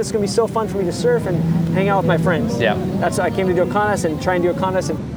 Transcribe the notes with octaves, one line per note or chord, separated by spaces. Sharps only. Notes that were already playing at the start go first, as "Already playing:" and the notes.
Already playing: G3
F#3
F3
E3
D#3
E3
E3
F3
G3
F#3
F#3
A#3
B3
C4
C#4
C#4
C#4
D4